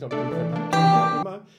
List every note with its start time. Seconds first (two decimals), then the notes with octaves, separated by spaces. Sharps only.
0.11 A3 D4 A4 D5
0.32 E3
0.53 A#3 D4
0.73 E3 G4
0.94 A#3 D4